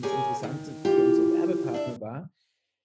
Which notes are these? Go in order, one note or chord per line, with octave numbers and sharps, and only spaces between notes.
G4 G#4 A#4 C#5 G#5
D#3
E3 F4 G4
D4 E5